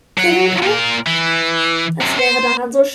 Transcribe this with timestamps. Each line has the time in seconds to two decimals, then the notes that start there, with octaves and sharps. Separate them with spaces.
0.18 F#3 F#5
0.63 A#2 A#4
1.06 E3
2.01 F#2 C3
2.19 C5